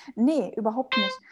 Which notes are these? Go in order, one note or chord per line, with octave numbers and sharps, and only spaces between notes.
C5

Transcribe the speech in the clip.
Nee, überhaupt nicht.